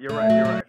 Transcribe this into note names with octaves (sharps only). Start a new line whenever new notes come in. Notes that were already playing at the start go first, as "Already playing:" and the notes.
A3
F#3
F#3